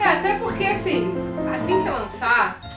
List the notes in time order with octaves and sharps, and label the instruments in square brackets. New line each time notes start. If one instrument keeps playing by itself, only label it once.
[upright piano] F3 F5 A5
C4
A2
A2
F3
C4
D#4
A2
A#5